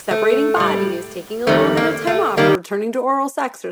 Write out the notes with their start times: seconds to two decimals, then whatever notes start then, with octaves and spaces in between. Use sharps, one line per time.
0.11 A3
0.57 A2 G3
1.47 F2 D#3 G3 A3
1.77 A#3
2.07 A3
2.37 D#3 G3 A#3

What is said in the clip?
separating bodies, taking a little bit of time off, or returning to oral sex or